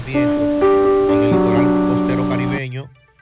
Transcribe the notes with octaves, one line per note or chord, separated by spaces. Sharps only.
D4
D4
G4
G4
D4
F#3
D4